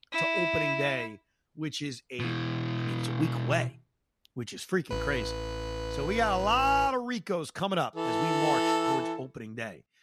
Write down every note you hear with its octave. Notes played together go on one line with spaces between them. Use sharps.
E4
B2 E3
A1 B4
E3 A4